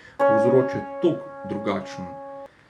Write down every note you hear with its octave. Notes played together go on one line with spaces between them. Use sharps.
C#4 C#5